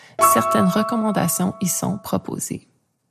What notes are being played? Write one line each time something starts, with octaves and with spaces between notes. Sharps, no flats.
E5 C#6 E6